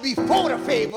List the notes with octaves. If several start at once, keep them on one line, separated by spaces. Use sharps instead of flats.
B1 A2 F#3 B3 E4
F#4
E4
D3 G3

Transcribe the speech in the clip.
before the favor